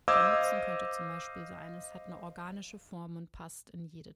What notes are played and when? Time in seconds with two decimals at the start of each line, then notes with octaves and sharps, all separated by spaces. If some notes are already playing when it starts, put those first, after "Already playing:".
0.08 C5 D#5 F5 D6 E6 G#6